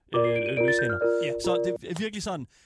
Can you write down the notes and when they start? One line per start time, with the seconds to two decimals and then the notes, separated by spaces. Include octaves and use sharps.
0.14 F4 A#4 D5 D6
0.25 C7
0.36 D7
0.46 D#7
0.57 F4 A#4 D5 D7
0.68 A6
0.79 G6
0.90 F6
1.01 F4 A#4 D5
1.44 F4 A#4 D5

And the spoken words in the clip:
øh, løse hænder. Ja. Så det er virkelig sådan,